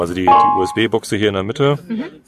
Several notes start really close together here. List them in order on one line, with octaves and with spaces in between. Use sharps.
G#5 C#6 C6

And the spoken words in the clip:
Also die, die USB-Buchse hier in der Mitte, mhm.